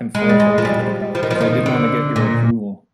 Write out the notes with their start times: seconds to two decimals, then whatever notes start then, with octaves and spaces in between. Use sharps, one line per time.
0.15 G#3
0.29 G3
0.40 G#3
0.58 F3
0.65 G3
1.15 F3
1.23 D#3
1.31 F3
1.41 D#3
1.66 D3
2.16 A#2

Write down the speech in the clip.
and forth a little bit about because I did want to get your approval.